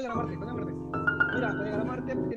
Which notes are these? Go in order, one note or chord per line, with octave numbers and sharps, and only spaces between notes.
C#6
F2 C3 D#3 D6
F2 C3 D#3
F2 C3 D#3 E6
F6
F6
G6
F2 C3 D#3 F#6
E2 C3 D#3 F#3
C3 D#3 F#3